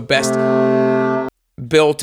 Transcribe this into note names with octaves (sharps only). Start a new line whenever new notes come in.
C3 A3